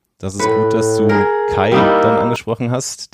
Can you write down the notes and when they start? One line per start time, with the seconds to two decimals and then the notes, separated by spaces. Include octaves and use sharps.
0.40 A2 B4
1.09 G#4 A#4
1.72 G3 A#3 D#4 E4